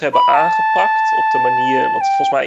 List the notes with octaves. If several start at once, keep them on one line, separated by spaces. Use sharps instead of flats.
B5
A5
G5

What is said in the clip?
hebben aangepakt op de manier. Want volgens mij